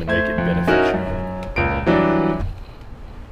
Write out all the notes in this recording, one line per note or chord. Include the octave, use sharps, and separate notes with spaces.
A3 C5 G#6
F2
C#4 D#4 E4 F#4 A#4 D#5
F#2
C#2 A#2 D7
E3 F#3 G3 D4